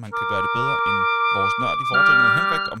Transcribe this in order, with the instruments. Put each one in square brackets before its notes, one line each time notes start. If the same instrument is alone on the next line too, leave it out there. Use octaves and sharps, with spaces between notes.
[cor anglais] A#4 [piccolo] D6
[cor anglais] G3 [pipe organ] F6